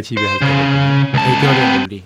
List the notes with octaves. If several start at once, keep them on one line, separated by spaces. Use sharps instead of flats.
C5
C#3
C#2 A5
B3 C4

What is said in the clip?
지배할 때거든요. 대결의 논리.